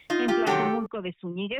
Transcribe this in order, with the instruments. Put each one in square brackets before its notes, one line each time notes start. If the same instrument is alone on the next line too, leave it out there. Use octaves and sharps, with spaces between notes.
[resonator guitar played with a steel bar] D#4 F4
F4 G4
C3 D#3 F#3 G4 A4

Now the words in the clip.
en Tlajomulco de Zúñiga.